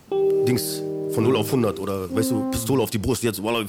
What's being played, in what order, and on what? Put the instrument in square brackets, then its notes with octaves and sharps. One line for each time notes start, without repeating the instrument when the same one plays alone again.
[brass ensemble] D#3 G3 [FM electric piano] G4
[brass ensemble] C4